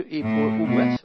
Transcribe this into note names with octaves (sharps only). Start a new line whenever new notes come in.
A2
B2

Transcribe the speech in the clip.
i på OS